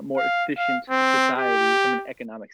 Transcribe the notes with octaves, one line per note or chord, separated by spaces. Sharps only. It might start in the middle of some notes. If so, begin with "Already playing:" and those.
F5
F5
C4
G4